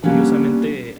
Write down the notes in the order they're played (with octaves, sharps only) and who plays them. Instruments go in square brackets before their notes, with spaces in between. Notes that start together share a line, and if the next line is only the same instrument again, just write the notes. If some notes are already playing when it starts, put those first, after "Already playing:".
[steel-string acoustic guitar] G3 A#3 B3 C#4 D4